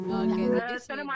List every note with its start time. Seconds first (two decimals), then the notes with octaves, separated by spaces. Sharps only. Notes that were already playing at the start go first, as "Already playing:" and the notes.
Already playing: F#3
0.09 A3
0.41 B3